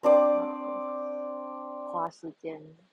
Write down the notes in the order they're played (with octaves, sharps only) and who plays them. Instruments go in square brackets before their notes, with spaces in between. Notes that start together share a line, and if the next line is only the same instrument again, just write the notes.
[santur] C4 D4 C5 D5